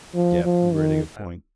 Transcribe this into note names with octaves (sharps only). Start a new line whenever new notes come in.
F3
F3
D#3